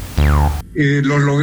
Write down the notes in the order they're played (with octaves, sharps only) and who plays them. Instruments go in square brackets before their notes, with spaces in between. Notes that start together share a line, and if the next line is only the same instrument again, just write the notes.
[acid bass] D2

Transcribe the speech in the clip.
eh, los,